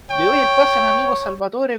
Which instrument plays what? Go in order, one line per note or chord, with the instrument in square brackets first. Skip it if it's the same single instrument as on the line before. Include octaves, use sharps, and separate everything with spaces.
[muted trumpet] C#5 [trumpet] G5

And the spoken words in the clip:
le doy el pase a mi amigo Salvatore.